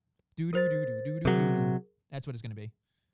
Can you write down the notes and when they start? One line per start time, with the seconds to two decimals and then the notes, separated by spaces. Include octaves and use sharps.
0.53 A#4 C5 A6
1.25 C3 F#3 G#4 A#4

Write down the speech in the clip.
Do do do do do do do do. That's what it's going to be.